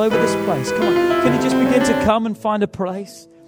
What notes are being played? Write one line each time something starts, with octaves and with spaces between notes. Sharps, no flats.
G#2 E3 G3 B4
B4
F4
F4
E4
F2 D3 G3 E4
C4
C4
C#4
D4